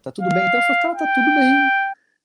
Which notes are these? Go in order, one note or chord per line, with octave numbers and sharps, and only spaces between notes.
F5
G5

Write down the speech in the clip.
Tá tudo bem? Então eu falo, tá, tá tudo bem.